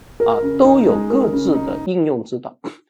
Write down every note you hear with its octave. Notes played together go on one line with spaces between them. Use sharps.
A#4
C#3
D#4
G#3
A#4
C#3
D#4